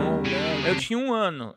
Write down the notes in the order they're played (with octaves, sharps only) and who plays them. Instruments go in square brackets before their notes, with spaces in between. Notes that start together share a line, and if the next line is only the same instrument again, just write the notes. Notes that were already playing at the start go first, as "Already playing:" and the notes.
Already playing: [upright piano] E2 C#3 G3
[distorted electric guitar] E3
D3
C#3
D3